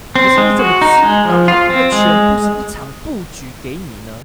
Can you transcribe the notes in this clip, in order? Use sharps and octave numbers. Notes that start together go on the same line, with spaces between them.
C4
G#3
F#4
D#4
G#3
F3
F4
C4
G#3